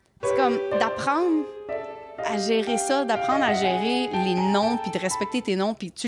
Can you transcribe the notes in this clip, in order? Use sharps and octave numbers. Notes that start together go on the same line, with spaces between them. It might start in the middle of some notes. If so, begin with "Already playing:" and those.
G4 B4 C#5
C5 D5
G#4
A4 D5 E5
G4 D#5 F5
F5 G5
F5 G5
D#5 F5
E5 F#5
G#4 F#5 G#5
G5 A5
G#5 A#5
A4 G5 A5
A5 B5